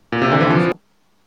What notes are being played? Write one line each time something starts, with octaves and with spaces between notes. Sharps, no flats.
A#2
C3
D3
E3
F3